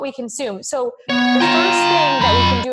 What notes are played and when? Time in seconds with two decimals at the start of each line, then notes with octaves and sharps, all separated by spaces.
1.09 B3 C#5
1.41 F4 G5 A#5
2.21 F2 F#3 B5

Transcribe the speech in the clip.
we consume. So the first thing that we can do